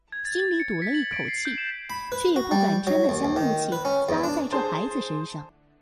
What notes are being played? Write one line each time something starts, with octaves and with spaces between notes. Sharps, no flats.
G#6
A6
A6
C#7
B6
F#7
D7
C7
G6
E7
B5
B4
F#4
G3
F#3
D#2
D#2
D#3
B4
C#4
E2
D4
G#4 C5 A5